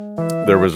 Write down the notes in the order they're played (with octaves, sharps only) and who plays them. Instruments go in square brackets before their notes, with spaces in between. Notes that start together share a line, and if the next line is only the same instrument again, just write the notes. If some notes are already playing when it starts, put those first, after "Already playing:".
Already playing: [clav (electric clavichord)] G#3
[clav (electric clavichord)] E3 [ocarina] E5
[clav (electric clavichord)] E3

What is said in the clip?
there was